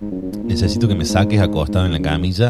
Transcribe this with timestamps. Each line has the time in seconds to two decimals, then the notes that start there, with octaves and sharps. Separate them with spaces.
0.01 G#2
0.11 F#2
0.22 F#2
0.32 G#2
0.43 A#2
0.64 G#2
0.75 A#2
0.86 G#2
0.97 A#2
1.09 G#2
1.68 G#2
1.78 F#2
1.88 F2
1.99 F#2
2.09 F#2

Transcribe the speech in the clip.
necesito que me saques acostado en la camilla,